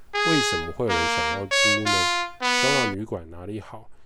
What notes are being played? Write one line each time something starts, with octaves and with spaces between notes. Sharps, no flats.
G#4
A#3
C#5
F4
B3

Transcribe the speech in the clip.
为什么会有人想要租呢？胶囊旅馆哪里好？